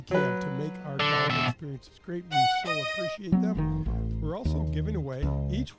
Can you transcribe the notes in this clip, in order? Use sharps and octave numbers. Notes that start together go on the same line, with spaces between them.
F#3 B4
D3
B2 E5
F#5
D#5
F#3 A#3 B3
F1 A#2 D#3
A1
D#2
C#2